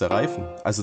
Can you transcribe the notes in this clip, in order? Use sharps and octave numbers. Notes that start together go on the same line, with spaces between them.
F3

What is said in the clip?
der Reifen. Also